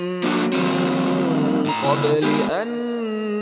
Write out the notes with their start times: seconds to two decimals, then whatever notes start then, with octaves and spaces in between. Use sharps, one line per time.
0.23 A#3 D4 E4 F#4 A4
0.53 D#3 F3 G3 A#3 C4
1.66 A2 A#5
1.84 C#3 B3 E4
2.22 G#3 B3 G4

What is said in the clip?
من قبل ان